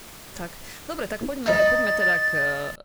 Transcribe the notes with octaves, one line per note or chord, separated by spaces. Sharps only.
D#4 A6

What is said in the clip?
Tak, dobre, tak poďme, poďme teda k e,